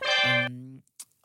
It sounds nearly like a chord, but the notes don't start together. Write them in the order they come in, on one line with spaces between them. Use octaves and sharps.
C5 D5 G5